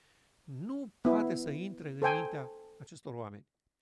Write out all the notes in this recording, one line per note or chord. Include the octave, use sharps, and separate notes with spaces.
B3 E4
A4 C5 G5 G#5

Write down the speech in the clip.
nu poate să intre în mintea acestor oameni.